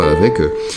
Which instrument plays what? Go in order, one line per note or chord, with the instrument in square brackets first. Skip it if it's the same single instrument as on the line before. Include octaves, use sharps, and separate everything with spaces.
[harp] A4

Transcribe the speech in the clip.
avec euh,